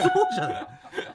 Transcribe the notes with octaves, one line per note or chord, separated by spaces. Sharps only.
F#5 F#6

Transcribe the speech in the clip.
うじゃない。